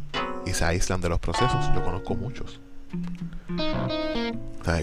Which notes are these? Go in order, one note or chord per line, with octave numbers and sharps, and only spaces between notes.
F#3 B3 C4 G#4 B4
A3 F#4
D#4
B1
D#4
A#3